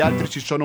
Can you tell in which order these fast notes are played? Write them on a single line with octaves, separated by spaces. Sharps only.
F#2 B2 G3 B3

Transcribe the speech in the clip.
altri si sono